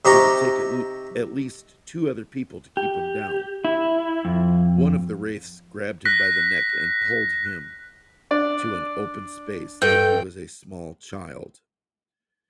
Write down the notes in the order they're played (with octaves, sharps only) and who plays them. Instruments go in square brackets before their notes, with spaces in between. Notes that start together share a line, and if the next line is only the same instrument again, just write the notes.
[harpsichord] C3 D#4 G4 A#5 C#6
[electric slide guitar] G4
E4
F2
[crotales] F#6 A#6 B6
[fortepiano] D4 D5
[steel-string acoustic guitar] G2 [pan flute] A4 [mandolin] G5